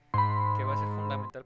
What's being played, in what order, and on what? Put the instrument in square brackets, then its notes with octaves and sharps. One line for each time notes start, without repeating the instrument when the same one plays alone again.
[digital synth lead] G#2 [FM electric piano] B5 C6